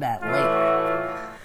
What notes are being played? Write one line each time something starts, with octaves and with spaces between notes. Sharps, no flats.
A2 E3 A3 F4
F#4
F4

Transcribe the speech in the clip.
that later.